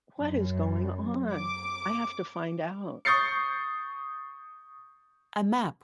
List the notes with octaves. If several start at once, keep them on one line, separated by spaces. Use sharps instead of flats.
F#2
D6
C#6 D#6 G6 A6 C7 C#7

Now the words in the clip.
what is going on? I have to find out. A map